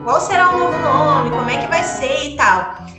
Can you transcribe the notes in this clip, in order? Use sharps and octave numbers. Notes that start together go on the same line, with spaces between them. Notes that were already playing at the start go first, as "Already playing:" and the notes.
Already playing: D3 B4
D3
F2 A#4
D3 B4
G#1 B4 D#5
D5 F5
D#3
A#1 G#5 B5
A#2 F#5 A#5
D3 F5 G#5
F5
G#3 D#5 F#5
G#3